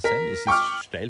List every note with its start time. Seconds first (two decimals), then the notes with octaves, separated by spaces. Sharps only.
0.04 A#4 B6
0.47 G5 C#6 D6 F6